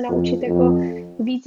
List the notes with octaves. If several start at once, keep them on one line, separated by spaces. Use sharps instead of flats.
F2
F2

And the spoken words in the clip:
naučit jako víc